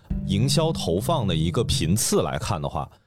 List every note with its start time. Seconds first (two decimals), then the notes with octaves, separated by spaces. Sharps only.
0.10 D3 G3
0.41 G3
0.71 G3
1.00 C3
1.31 D#3
1.61 C3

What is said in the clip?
营销投放的一个频次来看的话，